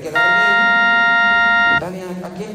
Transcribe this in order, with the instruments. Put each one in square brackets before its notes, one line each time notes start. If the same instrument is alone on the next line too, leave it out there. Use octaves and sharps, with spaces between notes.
[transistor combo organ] F5 A#5